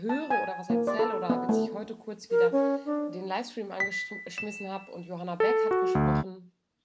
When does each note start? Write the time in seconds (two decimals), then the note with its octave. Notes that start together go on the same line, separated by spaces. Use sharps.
0.09 A5
0.30 G#5
0.70 A#3
0.87 D5
0.99 A4
1.30 B3
1.49 A3
2.31 A#4
2.52 C#4
2.86 D4
3.80 B6
4.38 E7
5.40 A4
5.71 F#4
5.95 D2